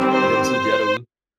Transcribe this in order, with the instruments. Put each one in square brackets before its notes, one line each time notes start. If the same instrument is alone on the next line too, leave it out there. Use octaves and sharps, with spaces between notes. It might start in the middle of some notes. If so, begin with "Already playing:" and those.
Already playing: [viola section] D#3 G3 C4
C5